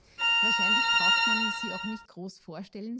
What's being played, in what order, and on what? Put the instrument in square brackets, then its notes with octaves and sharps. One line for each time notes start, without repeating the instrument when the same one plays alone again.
[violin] A#5 F6